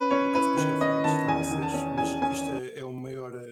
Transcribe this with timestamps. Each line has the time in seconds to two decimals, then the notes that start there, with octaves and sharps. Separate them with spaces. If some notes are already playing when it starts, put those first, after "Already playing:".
Already playing: C#4 B4
0.11 C#4 C#5
0.34 E4 B4
0.57 D#3 B4
0.81 C#4 D#5
1.04 D#3 A5
1.28 E2 G#5
1.51 D#3
1.62 A5
1.74 C#4
1.98 E2 G#5
2.22 C#4 G#5